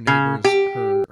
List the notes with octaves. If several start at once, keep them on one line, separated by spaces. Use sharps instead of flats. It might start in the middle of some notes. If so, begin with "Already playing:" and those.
C#3
G4